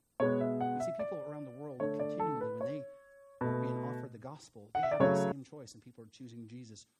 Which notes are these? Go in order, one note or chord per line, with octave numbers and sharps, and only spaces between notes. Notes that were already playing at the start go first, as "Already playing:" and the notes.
B2 G#3 B3 C#5
E5
F#5
E5
D5
D3 A3 C#5
D5
A4
B4
C#5
B2 A3
F#5
E5
D5
C#3 F#3 A3 C#5